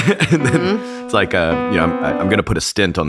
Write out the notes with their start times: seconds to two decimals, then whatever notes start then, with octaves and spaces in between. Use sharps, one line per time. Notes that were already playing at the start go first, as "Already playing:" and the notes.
Already playing: D4
0.40 B3
1.51 B3
1.79 C4
2.07 D4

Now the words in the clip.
and then it's like, uh, you know, I'm, I'm going to put a stint on